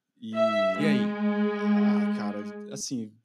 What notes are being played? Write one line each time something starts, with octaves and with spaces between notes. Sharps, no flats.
E5
G#3